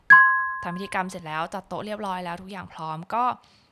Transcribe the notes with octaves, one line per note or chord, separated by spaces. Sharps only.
C6 G#6